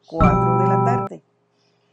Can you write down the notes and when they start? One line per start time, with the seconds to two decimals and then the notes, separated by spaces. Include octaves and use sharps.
0.21 B2 F3 G3 E6 D7